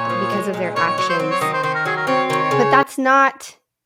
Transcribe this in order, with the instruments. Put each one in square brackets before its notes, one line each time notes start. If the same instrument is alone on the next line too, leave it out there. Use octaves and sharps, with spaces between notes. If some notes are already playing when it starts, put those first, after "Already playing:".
Already playing: [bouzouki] A#2 [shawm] C#5
[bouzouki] F3
G#3
A#2
[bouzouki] D#3 [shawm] C#5
[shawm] C#5
[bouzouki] F#3 [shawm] C#5
[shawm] C5
[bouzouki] C4
[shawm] C#5
[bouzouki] D#3 [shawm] D#5
[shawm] C5
[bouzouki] D#3 [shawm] C5
[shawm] A#4
[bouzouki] F#3 [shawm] G#4
[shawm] A#4
[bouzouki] C4 [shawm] C#5
[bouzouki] D#3 [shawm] C#5
[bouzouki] C#3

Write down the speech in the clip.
because of their actions. But that's not